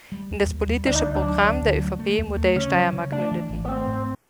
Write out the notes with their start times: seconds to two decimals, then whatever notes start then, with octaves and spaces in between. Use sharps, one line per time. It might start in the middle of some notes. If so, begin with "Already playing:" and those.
0.12 G3
0.31 D#2
0.49 D#2
0.68 G3
0.86 D2 D4
0.95 D#4
1.02 D4
1.05 D2
1.15 D4
1.24 F#3
1.43 D2
1.61 D2
1.80 F#3
1.99 A3
2.18 D#2
2.37 A3
2.56 C#3 C#4
2.74 F#3
2.93 C#3
3.12 A3 D4
3.31 E3
3.49 G#1
3.65 B3
3.68 A3 C4
3.87 G#2